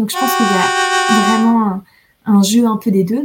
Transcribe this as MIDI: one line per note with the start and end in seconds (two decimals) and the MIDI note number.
0.15 1.62 66
0.15 1.62 67